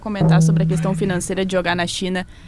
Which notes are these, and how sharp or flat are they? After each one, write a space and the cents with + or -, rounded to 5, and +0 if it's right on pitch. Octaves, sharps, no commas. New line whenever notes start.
E3 -35